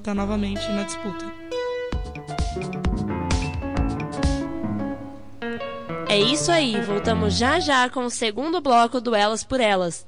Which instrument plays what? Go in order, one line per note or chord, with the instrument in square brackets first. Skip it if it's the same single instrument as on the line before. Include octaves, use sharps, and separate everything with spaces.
[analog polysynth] G1
E4
B4
[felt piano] F5
F#3
G#2
F2
E7
C#4
A1
D3
C#4
E4
G#2
C#4
[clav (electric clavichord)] A#3
C#5
E3
C5
D3
G#5
A#3
E3
F2
F#5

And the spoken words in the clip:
tá novamente na disputa. É isso aí, voltamos já já com o segundo bloco do Elas por Elas.